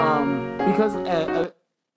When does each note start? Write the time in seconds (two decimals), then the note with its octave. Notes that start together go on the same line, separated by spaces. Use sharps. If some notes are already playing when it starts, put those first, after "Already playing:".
Already playing: C#3 A#3 A#4
0.26 F#3
0.59 C#4 G#4
0.94 F#3
1.28 D#4 F#4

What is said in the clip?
Um, because uh, uh,